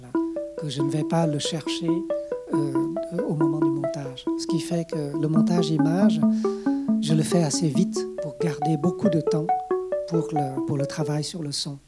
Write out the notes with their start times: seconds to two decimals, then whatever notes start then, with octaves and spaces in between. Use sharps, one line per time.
0.15 E4
0.36 D5
0.58 B4
0.80 E4
1.02 E4
1.23 D5
1.45 B4
1.67 E4
1.88 E4
2.10 D5
2.32 B4
2.53 E4
2.75 E4
2.97 E5
3.19 B4
3.41 E4
3.62 E4
3.84 E5
4.05 B4
4.27 E4
4.49 E4
4.71 E5
4.92 B4
5.14 E4
5.36 A3
5.58 G4
5.79 C#4
6.02 A3
6.23 A3
6.45 G4
6.66 C#4
6.88 A3
7.10 A3
7.32 G4
7.54 C#4
7.75 A3
7.96 F#4
8.18 D5
8.40 A4
8.62 F#5
8.84 F#4
9.05 D5
9.27 A4
9.49 F#5
9.71 F#4
9.92 D5
10.14 A4
10.36 F#5
10.57 E4
10.79 C#5
11.01 A4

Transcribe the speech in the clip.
Que je ne vais pas le chercher euh, au moment du montage. Ce qui fait que le montage image, je le fais assez vite pour garder beaucoup de temps pour le, pour le travail sur le son.